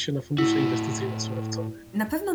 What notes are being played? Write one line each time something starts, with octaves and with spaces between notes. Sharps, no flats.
A2 E4 F#4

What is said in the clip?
się na fundusze inwestycyjne surowcowe? Na pewno